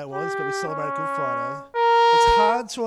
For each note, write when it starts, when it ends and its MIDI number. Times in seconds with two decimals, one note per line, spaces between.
0.13 0.67 67
0.67 1.68 61
1.76 2.59 70